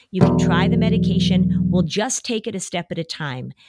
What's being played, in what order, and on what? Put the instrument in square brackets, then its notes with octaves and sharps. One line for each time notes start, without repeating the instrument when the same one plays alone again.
[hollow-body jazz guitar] B1 E2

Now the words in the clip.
You can try the medication. We'll just take it a step at a time.